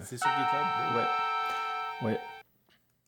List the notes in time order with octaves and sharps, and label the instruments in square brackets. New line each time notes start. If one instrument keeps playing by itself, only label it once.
[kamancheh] A4 G5 [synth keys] F#5 A#5 [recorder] E6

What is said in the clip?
C'est sur GitHub. Ouais. Ouais.